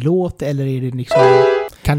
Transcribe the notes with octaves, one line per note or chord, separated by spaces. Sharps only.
G4 G#4 B4 E5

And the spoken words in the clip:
låt eller är det liksom kan